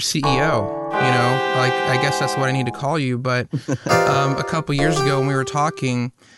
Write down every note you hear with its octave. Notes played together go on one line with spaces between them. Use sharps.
D3 E3 C#6
G#3 G4 C5 F#5
D#4 F4 G4 B4 C5 D5
F2
G4 G5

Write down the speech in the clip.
CEO. You know, like I guess that's what I need to call you. But um, a couple years ago when we were talking,